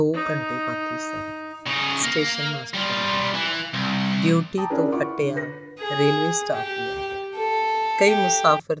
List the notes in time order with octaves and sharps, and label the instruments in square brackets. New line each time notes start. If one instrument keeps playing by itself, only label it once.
[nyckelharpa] D#4
[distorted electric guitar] C#3 D#4
A#3
G3 F4
E3
C2
[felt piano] G5 A5 A#5 D6 D#6
C#4 D4 E4 G#4 A#4 B4
E4 F4 F#5 C#6 D6
D3
B4 A#6
[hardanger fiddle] G#4
G4
A4
G4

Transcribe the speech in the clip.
2 ਘੰਟੇ ਬਾਕੀ ਸਨ ਸਟੇਸ਼ਨ ਮਾਸਟਰ ਆ ਗਿਆ ਡਿਊਟੀ ਤੋਂ ਹਟਿਆ ਰੇਲਵੇ ਸਟਾਫ ਵੀ ਆ ਗਿਆ ਕਈ ਮੁਸਾਫਰ